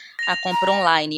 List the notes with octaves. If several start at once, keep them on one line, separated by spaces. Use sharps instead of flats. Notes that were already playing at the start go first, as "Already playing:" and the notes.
A#6 F7
A#5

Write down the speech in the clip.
a compra online.